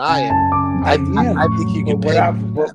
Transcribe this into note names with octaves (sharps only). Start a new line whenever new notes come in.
C#3 G#5
F#2 A5
C#3 D6
F2
C#3
F3
A2 C#6
F#3
F#3
A2
F#3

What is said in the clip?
I am. I, I, I, am. I think you can but what pay. I've but,